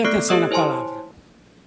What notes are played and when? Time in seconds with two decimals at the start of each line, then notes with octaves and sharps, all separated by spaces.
0.04 A3 B3 A4 D5 F#6 C7
0.29 G4 A4 C#5 D#5 D#6 E6
0.51 E4 C5 C#5 G#5 A5 C6